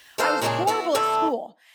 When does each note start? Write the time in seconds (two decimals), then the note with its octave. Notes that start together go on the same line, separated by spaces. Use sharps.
0.18 D#3 E3 A4 C5 F5
0.41 A#2 C#3 G#3 A#3 D4 G#4
0.67 B3 E4 F#4
0.95 F2 D3 A3 E4 A4